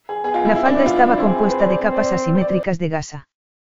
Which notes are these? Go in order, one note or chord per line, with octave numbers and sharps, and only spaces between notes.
G#4
B3 G#4
F4
E4
E4
D4
E4
F4
E4
D4
C4 E4
G#4
B4
D5
C5
C4
D5
C5
D5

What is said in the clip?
La falda estaba compuesta de capas asimétricas de gasa.